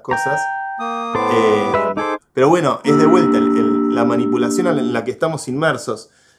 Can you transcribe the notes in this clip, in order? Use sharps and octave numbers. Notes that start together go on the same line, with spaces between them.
G5 A#5
A#3 D#6
A2 B3 A4 C5 D6
G#3 B4 E5
D#4 G#4 A4 C5 D6
A#3 D4 G4 E6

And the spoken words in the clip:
cosas. Eh, pero bueno, es de vuelta el- el- la manipulación en la que estamos inmersos.